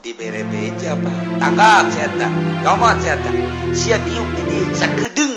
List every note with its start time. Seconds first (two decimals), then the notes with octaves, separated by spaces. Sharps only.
0.19 A2 F3
1.02 A2 F3 E4
1.43 F4
1.85 G2 E3
2.26 G4
2.68 E2 B2 F#4
3.10 F4
3.50 B2
3.55 E2
3.91 E4
4.33 G2 D3 F3 D4
4.75 G#3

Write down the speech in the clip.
di berebeja Pak. Tangkap cetak comot cetak sia diuk di dia sakedeng